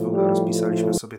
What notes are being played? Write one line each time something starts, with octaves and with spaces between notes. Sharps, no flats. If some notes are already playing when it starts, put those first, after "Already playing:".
Already playing: A2 F3
G3